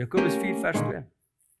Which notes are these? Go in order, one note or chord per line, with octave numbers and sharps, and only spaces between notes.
A3 A#3 C#4 G4 A#4
A#2 D3 D#3 G#3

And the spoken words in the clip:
Jakobus 4 vers 2.